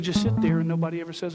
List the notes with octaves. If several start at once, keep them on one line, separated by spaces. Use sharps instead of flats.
G#3
A2
A3
E3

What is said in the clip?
just sit there and nobody ever says